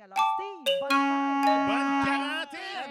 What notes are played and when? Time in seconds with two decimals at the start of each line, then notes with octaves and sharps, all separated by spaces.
0.16 G5 A5 D6
0.66 C#5 F7 F#7
0.90 C#4 C#6 F6 D#7
1.43 D#5 G#5